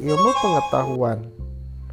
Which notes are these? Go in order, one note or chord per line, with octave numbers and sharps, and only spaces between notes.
C#5
C#6
C5
G#5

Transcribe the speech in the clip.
ilmu pengetahuan.